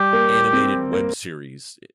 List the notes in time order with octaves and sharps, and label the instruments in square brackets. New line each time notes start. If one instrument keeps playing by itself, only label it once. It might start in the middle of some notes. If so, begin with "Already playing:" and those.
Already playing: [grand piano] G3 [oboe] G4
[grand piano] A#3
C4
A#3